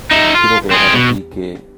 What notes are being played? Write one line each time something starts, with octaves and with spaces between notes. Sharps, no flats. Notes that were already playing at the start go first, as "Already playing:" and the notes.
D#4 E5
F4
C4 G#4
B2